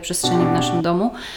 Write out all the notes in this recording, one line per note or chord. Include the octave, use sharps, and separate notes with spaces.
B2 D4 F#4
G4
B2 D4 F#4
B2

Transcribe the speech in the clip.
przestrzeni w naszym domu.